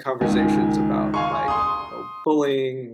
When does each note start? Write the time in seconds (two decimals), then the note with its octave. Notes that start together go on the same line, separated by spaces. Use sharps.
0.21 C#2 D#3 G#5
1.14 F5 G#5 C6 C#6
1.48 C6 D#6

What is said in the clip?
conversations about like you know, bullying